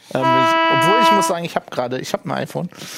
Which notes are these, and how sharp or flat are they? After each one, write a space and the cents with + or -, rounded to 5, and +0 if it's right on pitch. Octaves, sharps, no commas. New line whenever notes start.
E4 -10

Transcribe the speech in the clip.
Ähm, ich, obwohl ich muss sagen, ich habe gerade, ich habe ein iPhone,